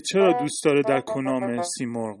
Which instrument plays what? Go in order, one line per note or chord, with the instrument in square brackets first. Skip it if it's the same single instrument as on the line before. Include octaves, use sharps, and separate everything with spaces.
[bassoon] A3
B3
A3
B3
A3
G3
G3
F3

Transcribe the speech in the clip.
چرا دوست داره در کنام سیمرغ